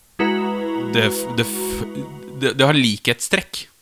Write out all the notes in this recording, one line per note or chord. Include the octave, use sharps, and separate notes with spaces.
G#3 E4 F#4 B4 A#5